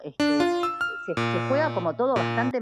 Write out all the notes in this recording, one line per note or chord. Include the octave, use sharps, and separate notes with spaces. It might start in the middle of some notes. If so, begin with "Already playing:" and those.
D4
F4
E6
F6
A#2
A#2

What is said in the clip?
Este, se, juega como todo bastante